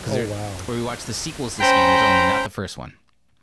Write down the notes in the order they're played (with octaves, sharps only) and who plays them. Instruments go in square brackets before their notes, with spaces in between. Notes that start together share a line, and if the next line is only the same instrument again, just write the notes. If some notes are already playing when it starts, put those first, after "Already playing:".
[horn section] C#4 C5 G5 A#5 B5